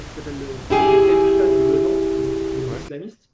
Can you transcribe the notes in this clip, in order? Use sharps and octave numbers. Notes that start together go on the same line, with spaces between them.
E4 G4 G#4